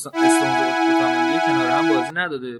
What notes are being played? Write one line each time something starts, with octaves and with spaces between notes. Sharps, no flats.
E4 F#5 G#5